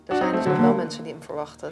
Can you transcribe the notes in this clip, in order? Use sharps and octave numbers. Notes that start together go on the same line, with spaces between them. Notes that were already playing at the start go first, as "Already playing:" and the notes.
D4 F#4
C4 D#4
A3 C4
D3 F#3
D3 A#3